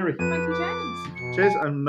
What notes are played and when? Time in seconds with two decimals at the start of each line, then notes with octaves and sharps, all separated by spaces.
0.19 F2 B4 D#7
0.50 D6
1.15 B2 C#7
1.43 G#5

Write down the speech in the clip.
Nyree. Thank you, James. Cheers, and